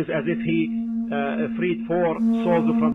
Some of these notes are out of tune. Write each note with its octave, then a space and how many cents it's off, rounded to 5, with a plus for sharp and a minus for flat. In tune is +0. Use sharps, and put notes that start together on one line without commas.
A#3 -30
A#3 -35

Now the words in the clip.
is as if he uh, freed four souls from